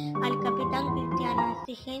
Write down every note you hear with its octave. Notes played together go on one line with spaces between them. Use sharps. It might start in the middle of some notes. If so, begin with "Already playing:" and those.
Already playing: D3
G3 C#6
C#6
G3
C#6
E2 C6
B5
E2 C6
F3 C6
B5
F3 A#5